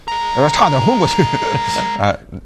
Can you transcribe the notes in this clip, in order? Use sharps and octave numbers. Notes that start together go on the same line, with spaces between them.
G#3 A#4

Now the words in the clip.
呃，差点昏过去，呃，